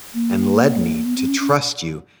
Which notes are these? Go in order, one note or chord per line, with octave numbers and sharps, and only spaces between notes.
A#3
B3
C4
C#4
C#4